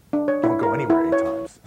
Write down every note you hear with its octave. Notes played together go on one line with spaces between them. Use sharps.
D4
C#5
E4
A#4
E4
C#5